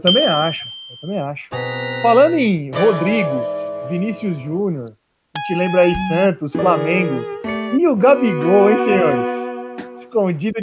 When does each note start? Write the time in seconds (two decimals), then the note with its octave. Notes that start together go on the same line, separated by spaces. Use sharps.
0.07 G7
1.52 B2 C4 G#4 B4 A#5 B6
2.73 G#2 E3 D5
5.36 G#5
5.94 F#3
6.55 E3 G#4 A#4 D5
7.44 A3 G4 D5 C#7
8.01 B3 F#4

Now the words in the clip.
também acho, eu também acho. Falando em Rodrigo, Vinícius Júnior, a gente lembra aí Santos, Flamengo e o Gabigol, hein, senhores? Escondido